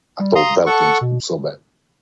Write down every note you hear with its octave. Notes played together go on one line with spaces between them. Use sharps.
G3
F5 A#5 C6 D#6
A4 F#5 A5 C#6
B2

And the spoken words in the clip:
A to velkým způsobem.